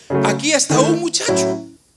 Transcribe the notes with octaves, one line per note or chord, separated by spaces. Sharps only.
C#3 F#3 A3
D#3 A3 E4
A2 F#3 C#4 E4